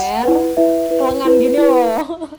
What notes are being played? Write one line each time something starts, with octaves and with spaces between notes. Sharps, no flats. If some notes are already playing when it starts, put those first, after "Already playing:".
Already playing: F#5
E4 B4
E4 B4 E5
E4 B4
E4 B4
E4 B4